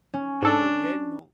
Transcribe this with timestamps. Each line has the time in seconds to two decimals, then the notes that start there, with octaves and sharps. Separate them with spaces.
0.14 C#4
0.42 G#2 D4 A4